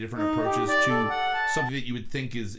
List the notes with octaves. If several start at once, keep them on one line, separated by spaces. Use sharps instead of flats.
D#4
G4
D5
A4
F#5
A5